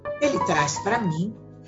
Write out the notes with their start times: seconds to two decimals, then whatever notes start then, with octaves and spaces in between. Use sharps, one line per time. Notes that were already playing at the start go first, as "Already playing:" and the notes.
0.05 D5
0.23 C#5
0.36 C#6
0.41 B5
0.52 C#6
0.58 B5
0.76 A#5
0.94 A#5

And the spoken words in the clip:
ele traz para mim